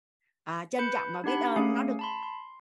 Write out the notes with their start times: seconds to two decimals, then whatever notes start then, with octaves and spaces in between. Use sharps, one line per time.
0.78 B4 B5 G6 C#7
1.24 D4 D#4 G4 F#5 B5
1.56 A3 C#4 G#4 F5 G#5
1.99 A5 B5 C6
2.23 C6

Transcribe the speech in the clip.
à, trân trọng và biết ơn nó được